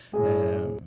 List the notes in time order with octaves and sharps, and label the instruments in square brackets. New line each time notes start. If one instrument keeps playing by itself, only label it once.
[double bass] A2 [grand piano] G#4